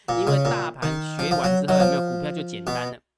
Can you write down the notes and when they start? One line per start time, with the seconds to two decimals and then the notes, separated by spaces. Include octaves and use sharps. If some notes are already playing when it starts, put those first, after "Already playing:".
0.09 A#2
0.27 C#3
0.45 A#2
0.82 D#3
1.19 F3
1.31 F3
1.44 F#3
1.68 F#3
1.80 F3
2.67 B2